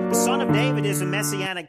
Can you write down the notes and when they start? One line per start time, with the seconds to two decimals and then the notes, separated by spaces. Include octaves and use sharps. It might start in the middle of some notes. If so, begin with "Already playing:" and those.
Already playing: F#3 A#3 D4
0.11 A#3 D4
0.49 D3